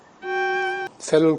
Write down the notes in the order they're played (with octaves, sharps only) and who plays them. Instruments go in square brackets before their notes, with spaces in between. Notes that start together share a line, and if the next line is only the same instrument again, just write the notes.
[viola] F#4 G5